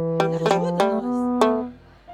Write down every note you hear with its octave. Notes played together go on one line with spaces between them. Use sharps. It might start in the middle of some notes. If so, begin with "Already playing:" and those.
Already playing: E3
G3
E3
A3
F3 G3
G3 A3
A3
B3
A3